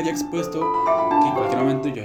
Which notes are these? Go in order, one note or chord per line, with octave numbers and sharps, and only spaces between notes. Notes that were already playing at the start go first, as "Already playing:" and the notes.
Already playing: A5
D4
A4 C5
A4 B5
B5
E5 G5 C6 D6
B5
D4 A5
G5
G4 C5
F5
G4 E5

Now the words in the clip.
había expuesto que en cualquier momento yo